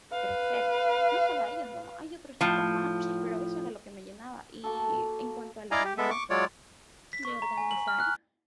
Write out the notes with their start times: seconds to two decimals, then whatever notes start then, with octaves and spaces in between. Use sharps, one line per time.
0.12 B4 F5
2.41 A2 F3
4.63 A#3 F#4 A4
5.71 E4 D5 D#5 F5 G#5 A#5
5.85 G4
5.98 G#3 B3 A4 E5
6.11 C#6 D6
6.30 F#3 G#3 F4 C#5 D5
7.13 B6
7.25 C#6
7.42 A#5
7.58 G#5
7.71 F#7
7.88 F6
8.00 F#6